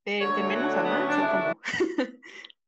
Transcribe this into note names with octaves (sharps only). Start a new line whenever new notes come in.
D2 D3 F#3 A3 C#5
F#4
D4
B3
C#4
D4
F#2 C#3 F#3 E4